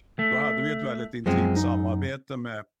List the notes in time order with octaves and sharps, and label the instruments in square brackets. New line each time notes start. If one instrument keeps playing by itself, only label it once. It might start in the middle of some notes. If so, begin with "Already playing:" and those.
[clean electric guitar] A3
[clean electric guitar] F#2 [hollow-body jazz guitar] F3 G#3 C4
[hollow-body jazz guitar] D#4